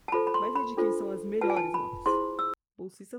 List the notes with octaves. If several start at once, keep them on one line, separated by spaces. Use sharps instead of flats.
A5
F4 A4 C5 B5
B5
C6
B5
D4 F4 A4 C5
F4 B4 A5
G#5
A5
B5
E4 G#4 C5 C6
E6